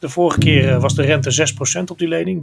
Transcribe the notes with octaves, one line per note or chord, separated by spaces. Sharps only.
G#2 C#3 E3